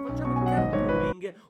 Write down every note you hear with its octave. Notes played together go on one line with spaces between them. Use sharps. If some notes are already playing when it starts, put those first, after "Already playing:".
Already playing: C#4 C#6
B1
B2 C#6
G#5
F#3
F#5
G#1 D#5
G#1 C#5
B4